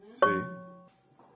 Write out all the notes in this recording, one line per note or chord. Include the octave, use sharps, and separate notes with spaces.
C#5 C#6